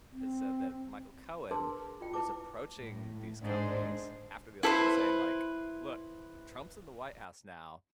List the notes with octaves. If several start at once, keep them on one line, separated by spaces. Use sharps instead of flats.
C4
D4 G#4 A#4 B4 A5 C6
F4 G5
E4 B4 A5 D6
A2
G#2 D4 C5
E4 A4 B4 C5